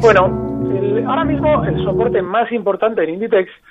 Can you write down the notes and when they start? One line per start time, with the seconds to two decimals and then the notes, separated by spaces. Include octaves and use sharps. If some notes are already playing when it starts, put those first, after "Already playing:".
Already playing: C#2
0.10 B2
0.27 A3
0.43 C#4
0.59 B2
0.76 C#4
0.92 A3
1.08 C#4
1.23 C#2
1.39 C#2
1.57 D#3
1.73 F#3
1.88 F#3
2.04 F#3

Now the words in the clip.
Bueno, ahora mismo el soporte más importante en Inditex